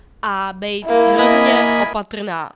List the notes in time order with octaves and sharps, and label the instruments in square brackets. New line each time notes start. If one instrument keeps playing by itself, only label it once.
[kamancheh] A#3 [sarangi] E4
[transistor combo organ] A#3 G#5 B5 [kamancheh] D#5